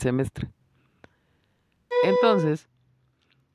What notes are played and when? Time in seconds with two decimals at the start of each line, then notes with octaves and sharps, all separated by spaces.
1.92 B4